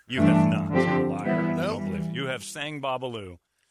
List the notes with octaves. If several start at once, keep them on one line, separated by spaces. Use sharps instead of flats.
G2 E3 A3 D4
D3 F3 C4 G4
E3 G3 B3 E4
E3 G3